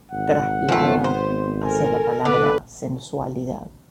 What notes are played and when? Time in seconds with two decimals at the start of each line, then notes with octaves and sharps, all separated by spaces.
0.12 G#1 F#5
0.69 F3 A3 B3
1.04 C5
1.64 A4 A#4 G#5
2.25 D3 B3 B4 D6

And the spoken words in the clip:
traslada hacia la palabra sensualidad,